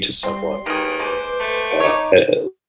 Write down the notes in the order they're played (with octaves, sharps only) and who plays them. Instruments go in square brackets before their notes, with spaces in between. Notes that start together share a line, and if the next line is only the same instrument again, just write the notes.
[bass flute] G3 [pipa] C4 [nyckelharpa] C6
[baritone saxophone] D#2 [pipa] D#3 G#4 [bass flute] B4
[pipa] G#3 [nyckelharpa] C5 D6
[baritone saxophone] A3
[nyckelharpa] D#4 D6 [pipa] C#5